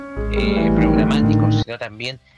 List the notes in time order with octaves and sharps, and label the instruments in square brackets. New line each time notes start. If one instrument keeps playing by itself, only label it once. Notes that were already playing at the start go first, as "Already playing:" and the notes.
Already playing: [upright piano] C#4
[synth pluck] A1 [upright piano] G#3
[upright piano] G3
[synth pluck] A3
[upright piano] E3
[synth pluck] A1
[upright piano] D#3
[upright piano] D3 [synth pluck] A3
[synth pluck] A2 [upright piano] D#3
[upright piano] D#3